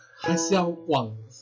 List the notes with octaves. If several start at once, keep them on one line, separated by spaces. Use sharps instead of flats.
E4 B4 G#5